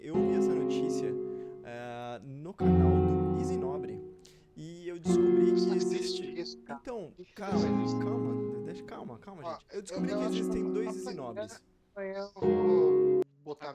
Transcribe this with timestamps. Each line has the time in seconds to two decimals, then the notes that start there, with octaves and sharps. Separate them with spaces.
0.14 C#3 G#3 C4 F#4 A#4
2.60 F2 D#3 F#3 C4 F#4
5.05 F#3 A#3 F4
7.51 A#2 G#3 C4 D#4 G#4
9.97 F#3 C4 D#4
12.42 C#3 G#3 D#4 F#4 A#4